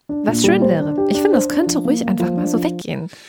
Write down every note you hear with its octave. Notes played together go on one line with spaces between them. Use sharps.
D4
A#2
G3
C5
D4
G4
D4
C5
D4
F3
A#3
A#3
F3
D4
F3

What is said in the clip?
Was schön wäre. Ich finde, das könnte ruhig einfach mal so weggehen.